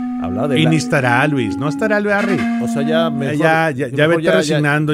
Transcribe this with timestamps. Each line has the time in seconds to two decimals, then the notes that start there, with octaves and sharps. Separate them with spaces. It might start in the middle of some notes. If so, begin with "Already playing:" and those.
Already playing: B3
0.95 B3
1.02 C#4
2.19 A#3
2.28 B3
2.38 A#3